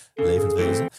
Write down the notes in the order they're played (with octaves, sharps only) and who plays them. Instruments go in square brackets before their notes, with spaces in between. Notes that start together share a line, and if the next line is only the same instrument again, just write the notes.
[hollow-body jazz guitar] C#3 [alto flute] A4
[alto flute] G#4
[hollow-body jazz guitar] E3 A3 C4 [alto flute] A4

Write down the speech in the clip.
levend wezen.